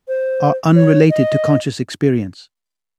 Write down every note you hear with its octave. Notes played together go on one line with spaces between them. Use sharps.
C5
C#5
D#5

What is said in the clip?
are unrelated to conscious experience.